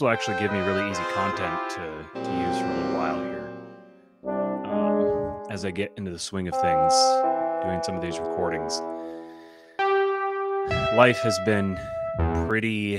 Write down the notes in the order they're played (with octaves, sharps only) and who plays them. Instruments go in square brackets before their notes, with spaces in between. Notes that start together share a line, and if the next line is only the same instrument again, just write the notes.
[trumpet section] A4 C5 G5
B4 D#5
C4 F4 G#4 C5
E4 F4 G4
[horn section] A#2 F#3 G3 C4
[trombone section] C2 D4
G#3 D4 G#4
[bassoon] C4
E3
E2
[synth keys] G4
E5
E2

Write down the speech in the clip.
will actually give me really easy content to to use for a little while here um, as I get into the swing of things, doing some of these recordings. Life has been pretty